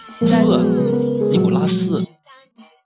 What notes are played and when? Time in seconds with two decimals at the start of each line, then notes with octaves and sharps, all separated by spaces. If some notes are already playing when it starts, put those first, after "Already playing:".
0.21 A#2 F3 G#3 A#3 A#4
0.31 B3 B4
0.41 G#3 G#4
0.50 F#3 F#4
0.63 G#3 G#4
0.77 C#3 G#3 B4
0.86 A#4
0.92 B3 B4
1.20 G#3 G#4
1.34 A#2 F3 F#3 G#3 F#4